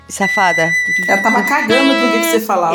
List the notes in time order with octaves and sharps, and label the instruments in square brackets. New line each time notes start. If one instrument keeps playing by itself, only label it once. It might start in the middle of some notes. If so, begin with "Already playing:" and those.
[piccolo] B6
[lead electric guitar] E4 [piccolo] E6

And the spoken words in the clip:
Safada. Ela tava cagando pro que, que você falava.